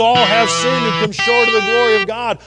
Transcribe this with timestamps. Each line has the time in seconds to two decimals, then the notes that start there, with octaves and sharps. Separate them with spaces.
0.15 E3
1.19 G4